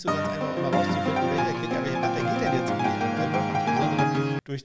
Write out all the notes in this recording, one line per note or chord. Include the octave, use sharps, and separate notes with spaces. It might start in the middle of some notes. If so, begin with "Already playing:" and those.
G2 D#5
G2
C4
F3
G2 F5
G2
F5
C4
G5
F3
A#2 G#5
A#2
C4
F3
G#5
A#2 G5
A#2
F5
C4
G5
F3
G#2 F5
G#5
G#2 G5
A#3 G5
D#3 F5
G#2 G5
G#2
G5
A#3 G#5
G5
D#3
C#3 G#5
C#3